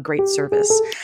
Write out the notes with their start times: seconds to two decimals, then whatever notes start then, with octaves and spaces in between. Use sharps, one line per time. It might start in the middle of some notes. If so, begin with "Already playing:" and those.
0.19 G4
0.52 G#4
0.70 A4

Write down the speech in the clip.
great service.